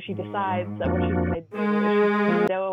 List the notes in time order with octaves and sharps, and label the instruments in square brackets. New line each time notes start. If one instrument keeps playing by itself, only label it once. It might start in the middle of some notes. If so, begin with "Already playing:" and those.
[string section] G#2
[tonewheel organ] F2 F3 A#3 D4 F#4
[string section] G#3
[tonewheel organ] F3 A#3 F4